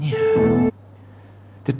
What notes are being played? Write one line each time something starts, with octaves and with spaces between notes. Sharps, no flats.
A4
E2 B2 A3